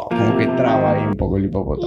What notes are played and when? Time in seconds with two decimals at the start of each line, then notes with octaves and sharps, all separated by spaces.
0.11 F3 A#3 F4
0.30 C3
0.49 C3
0.67 D#3
0.86 A#3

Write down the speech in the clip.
Como que traba ahí un poco el hipopótamo.